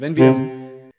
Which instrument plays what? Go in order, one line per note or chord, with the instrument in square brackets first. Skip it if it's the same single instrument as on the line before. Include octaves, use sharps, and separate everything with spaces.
[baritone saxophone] C3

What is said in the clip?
Wenn wir mhm. im,